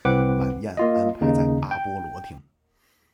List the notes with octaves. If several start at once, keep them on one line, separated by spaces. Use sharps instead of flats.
C2 C4 B4 F#5 D6
A#3 F4 D#5
D#2 C#3 D#4
G5